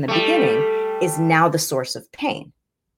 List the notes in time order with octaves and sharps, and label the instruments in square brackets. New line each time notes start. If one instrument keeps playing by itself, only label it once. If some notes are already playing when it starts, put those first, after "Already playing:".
[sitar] G3 A3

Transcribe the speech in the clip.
the beginning is now the source of pain.